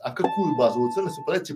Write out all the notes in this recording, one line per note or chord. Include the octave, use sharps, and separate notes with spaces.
A5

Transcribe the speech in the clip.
А какую базовую ценность вы попадаете?